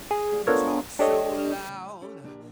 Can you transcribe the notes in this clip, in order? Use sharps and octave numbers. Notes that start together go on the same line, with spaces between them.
G#4
B3 D4 F4 A4 A#4 C#5
D4 G4 A4 C#5 D#5